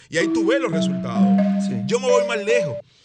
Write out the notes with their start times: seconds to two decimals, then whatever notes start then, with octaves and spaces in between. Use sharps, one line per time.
0.21 E4
0.73 F#3
1.15 G3
1.38 D#5
2.09 D5
2.49 D5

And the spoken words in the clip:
Y ahí tú ves los resultados. Yo me voy más lejos.